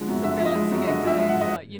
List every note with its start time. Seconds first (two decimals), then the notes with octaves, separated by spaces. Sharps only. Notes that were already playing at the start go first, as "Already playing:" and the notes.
Already playing: D3 F3 G#3
0.08 F#2
0.24 D3 E5
0.39 F3
0.45 D#5
0.55 G#3
0.71 F#2
0.87 D3 D#5
1.03 F3 E5
1.19 G#3
1.29 F#5
1.41 D#5